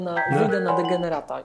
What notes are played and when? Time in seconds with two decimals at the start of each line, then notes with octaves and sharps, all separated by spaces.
0.16 G5 A#5 G6 G#6 B6
0.32 G#4 F5 G5
0.49 A#4 F#6 G#6
0.68 C#5 D5 F#5 G#5 B5 C6
0.82 E4 F#5 F#7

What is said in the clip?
na, No. wyjdę na degenerata